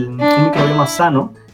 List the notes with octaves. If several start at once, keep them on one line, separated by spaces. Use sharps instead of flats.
D4
E4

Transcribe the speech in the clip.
un microbioma sano